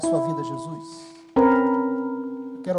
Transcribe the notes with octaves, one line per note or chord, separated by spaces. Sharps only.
E4
C4 C#4 A#4 B4